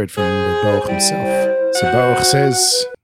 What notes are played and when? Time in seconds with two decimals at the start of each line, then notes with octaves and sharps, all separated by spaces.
0.17 G#4 C5
0.88 G3 E4
1.20 C5
1.75 F#4 F#5
2.72 B4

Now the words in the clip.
it from Reb himself. So Baruch says,